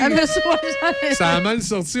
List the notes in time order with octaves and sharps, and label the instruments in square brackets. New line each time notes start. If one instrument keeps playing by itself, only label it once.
[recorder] D#5
D#5
C#5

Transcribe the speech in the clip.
À me ouais, Ça a mal sorti.